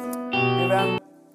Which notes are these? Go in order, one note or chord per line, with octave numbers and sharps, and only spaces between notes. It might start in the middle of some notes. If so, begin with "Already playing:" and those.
Already playing: B3 E4
B2 G4
F#3 A4